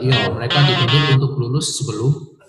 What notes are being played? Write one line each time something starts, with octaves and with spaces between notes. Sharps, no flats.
A#3
F3
F#3
F3
D#3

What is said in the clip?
iya, mereka dituntut untuk lulus sebelum